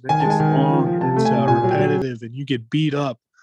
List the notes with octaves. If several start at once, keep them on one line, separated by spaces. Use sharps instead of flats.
D#3 G#5
G#3 A5
G#5
D#3
C#3
F3
F3
C3 A5
A3
G#5
C3
A#2 G#5
F#3
G5
F#3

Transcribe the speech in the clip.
and it gets long and it's uh, repetitive and you get beat up